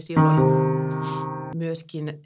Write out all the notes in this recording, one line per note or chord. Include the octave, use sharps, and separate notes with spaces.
D#3
C3